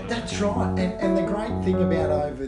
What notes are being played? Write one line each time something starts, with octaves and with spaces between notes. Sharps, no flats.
A3
F#2
F#2
A3
F#3 E4
A3
F#2
F#3
F#2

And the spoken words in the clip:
mean? that's right. And and the great thing about over